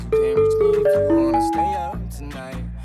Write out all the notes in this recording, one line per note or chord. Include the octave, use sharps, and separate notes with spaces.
A4
A4
G#4
D5
E4
G#5
G#5